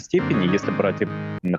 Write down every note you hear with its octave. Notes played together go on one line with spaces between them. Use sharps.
F#2 D3 A#3 C4
C#4 D#4
C#4 D#4
G#2 D#3 C4 D4
G#2 D#3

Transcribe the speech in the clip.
степени, если брать на